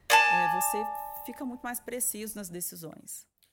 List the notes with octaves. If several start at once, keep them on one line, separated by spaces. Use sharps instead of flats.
D5 G#5 A5